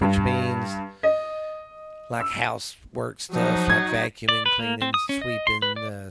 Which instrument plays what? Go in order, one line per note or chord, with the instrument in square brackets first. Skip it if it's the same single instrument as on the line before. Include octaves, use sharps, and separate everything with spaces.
[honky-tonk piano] G2
D#5
E6
[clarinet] F3 [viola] F#3 D#4
[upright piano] G#6
[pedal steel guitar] D5
B4
A#3
C4
D#6
C#4
D#5
C6
B4
D5